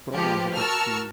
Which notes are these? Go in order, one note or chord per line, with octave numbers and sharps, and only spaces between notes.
F3 G#3 G4 B4
F#4 A#4 A5 C#6 E6 F6